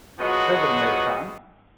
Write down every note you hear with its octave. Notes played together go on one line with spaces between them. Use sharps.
F3 F#3 G#3 B3 F#4